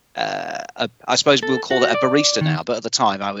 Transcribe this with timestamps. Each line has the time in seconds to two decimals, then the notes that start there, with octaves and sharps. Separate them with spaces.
1.43 A4
1.71 F#4
1.95 D5
2.41 D#3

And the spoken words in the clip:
uh, a, I suppose we'll call it a barista now, but at the time I